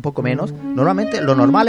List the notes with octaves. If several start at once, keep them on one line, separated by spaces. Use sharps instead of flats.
D3
C#4
D#5
C#4